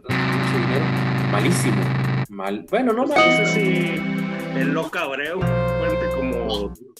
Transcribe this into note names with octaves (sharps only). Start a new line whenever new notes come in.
C3 F#3
E3 G3 C4 D#5 F#5 C#7 F#7
B1 F3 C5 F6